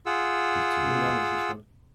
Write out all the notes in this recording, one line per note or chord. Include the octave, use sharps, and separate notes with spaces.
F4 G#4 F#5 E6